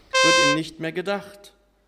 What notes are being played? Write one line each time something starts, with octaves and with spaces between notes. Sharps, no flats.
C5